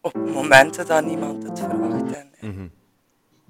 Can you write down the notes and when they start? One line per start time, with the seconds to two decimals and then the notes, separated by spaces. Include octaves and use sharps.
0.14 A2 G3
0.30 G3
0.44 G3
0.59 G4
0.74 G3
0.89 C4
1.03 A2 F3
1.19 A3
1.34 A3
1.48 F3
1.61 G2 F4
1.71 A2
1.78 A#2 F4
1.93 C3 A3